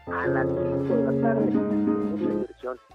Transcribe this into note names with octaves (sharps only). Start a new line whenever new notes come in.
F2
C#3 F3 C#4
F2
C#3 F3 C#4
C#3
A#3 C#4
C#3
A#3 C#4
G#2
G#3 D#4
G#2
G#3 D#4
G#2
F3 G#3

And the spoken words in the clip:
a las 5 de la tarde, con mucha diversión